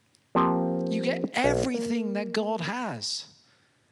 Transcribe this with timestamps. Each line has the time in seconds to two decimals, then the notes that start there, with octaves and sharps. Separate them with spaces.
0.35 F3 A#3 C4 G4
1.44 B1
1.74 A#3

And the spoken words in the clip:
You get everything that God has.